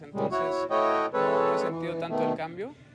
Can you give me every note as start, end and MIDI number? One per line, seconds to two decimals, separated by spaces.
0.14 0.26 46
0.14 0.26 49
0.14 0.26 55
0.14 0.26 56
0.31 0.64 64
0.31 0.64 66
0.31 0.64 73
0.70 1.06 57
0.70 1.06 64
0.70 1.06 66
0.70 1.06 73
0.70 1.06 75
0.70 1.06 79
1.14 1.68 56
1.14 1.68 60
1.14 1.68 69
1.14 1.68 71
1.14 1.68 73
1.69 2.00 52
2.09 2.33 47
2.09 2.33 51
2.09 2.33 57